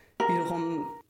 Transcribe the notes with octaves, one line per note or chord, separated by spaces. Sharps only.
A#4